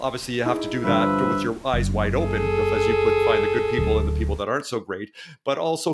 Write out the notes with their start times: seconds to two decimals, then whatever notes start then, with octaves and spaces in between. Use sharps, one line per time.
0.46 D#4 E4 G#4
0.84 G2 D3 F3 B4 E5
1.73 F#1
2.21 G#4 A4
3.78 D1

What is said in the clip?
Obviously, you have to do that with your eyes wide open, as you put find the good people and the people that aren't so great, but also